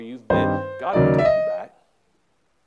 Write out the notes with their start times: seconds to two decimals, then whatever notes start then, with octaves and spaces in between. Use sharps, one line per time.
0.30 G2 D#3 G3 C4 D#4 C5
0.93 D#2 C#3 F#3 A#3 D#4 D5
1.18 E5
1.25 D#5